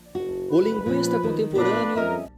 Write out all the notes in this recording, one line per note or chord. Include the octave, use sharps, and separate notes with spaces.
F#1 F#4
B4
A#2 F3 C#4
D#3
A#2 B3 D4 F4 B4
F2 C#4 A#4 D#5 E5